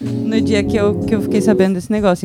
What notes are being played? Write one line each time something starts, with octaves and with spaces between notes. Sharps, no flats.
A#2 G#3 C#4
F#2 C#3 F#3
G#2 F3 G#3
B2 G#3 C#4 G#4
C#3 F#3 B3 F#4